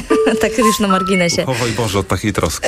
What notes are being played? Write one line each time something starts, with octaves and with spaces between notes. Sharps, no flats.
A4
C6
E6
C#7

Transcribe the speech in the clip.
tak już na marginesie. Uchowaj Boże od takiej troski.